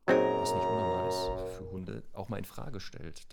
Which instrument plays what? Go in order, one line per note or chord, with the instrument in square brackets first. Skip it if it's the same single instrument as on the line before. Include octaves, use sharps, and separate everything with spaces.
[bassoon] F#2 [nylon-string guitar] A#2 G#4 A#4 [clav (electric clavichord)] F#3 C4 D#4 [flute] A#5